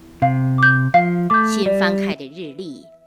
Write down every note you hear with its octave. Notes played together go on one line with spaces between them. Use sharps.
C3 F5
D6 G6
F3 F5
A3 D6 G6
G3 D5